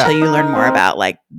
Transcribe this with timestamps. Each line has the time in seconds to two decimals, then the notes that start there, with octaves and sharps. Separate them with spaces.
0.05 A#4
0.22 D#4
0.38 D#4
0.55 C4